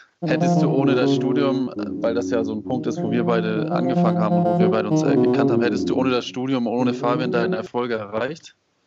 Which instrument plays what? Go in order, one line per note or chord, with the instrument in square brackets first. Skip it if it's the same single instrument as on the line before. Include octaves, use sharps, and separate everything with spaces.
[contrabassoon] F3
D#3
F3
D#3
D#3
C#3
B2
C#3
B2
G#2
F#2
G#2
F#2
F#2
D#3
D#3
F3
C#3
F3
D#3
F3
F3
F3
F3
F3
F3
F#3
D#3
C#3
B2
B2
C#3
A#2
G#2
F#2
F2
F#2
C#3
B2
C#3
D#3
F#3
F3
F#3